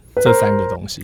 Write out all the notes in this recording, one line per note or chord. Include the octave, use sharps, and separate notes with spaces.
B4
A#4 C5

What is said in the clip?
这三个东西。